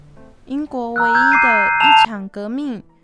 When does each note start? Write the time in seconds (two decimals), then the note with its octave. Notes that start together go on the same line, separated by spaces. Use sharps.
0.96 A#5 E6 F#6
1.15 E6 G6 G#6
1.32 D6 C7 D#7
1.80 A5 E6 E7 F7